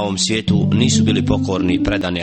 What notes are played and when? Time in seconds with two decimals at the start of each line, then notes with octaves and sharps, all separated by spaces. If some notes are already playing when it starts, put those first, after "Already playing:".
Already playing: F#3
0.47 G2 D3 F#3
0.62 G3
0.78 A3
0.92 A3
1.07 B3
1.28 C4
1.58 D4
1.67 G#2 C#4
1.80 D4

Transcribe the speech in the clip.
ovom svijetu nisu bili pokorni predani